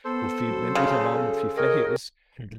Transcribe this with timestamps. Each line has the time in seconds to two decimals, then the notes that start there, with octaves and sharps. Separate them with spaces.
0.05 B3 A4 C5
0.48 F#3
0.75 C#3
1.12 A4
1.57 G#4 A#4 C#5 D#5 G5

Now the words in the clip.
wo viel ländlicher Raum und viel Fläche ist, mhm.